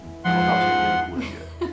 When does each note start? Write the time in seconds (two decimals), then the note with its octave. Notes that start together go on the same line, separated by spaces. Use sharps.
0.25 G#2 F3 F#5 C6